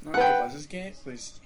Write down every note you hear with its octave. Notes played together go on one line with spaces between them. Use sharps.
B4 F#5 G5